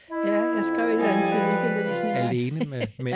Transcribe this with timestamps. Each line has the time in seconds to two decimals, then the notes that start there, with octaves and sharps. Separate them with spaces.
0.10 E4 D#5
0.53 F2
0.99 F3 G3 D#5 G#5
1.31 B4
1.85 F4 F5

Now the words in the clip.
Ja, jeg skrev et eller andet til weekendavisen engang. alene med mændene.